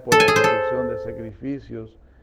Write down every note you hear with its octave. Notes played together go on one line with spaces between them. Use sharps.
A4
G#5
G#4
C5
A4